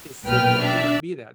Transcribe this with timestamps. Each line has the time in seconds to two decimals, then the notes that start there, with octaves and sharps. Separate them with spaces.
0.24 B1 A#2 B4 G5 F6
0.59 D4 D5 E5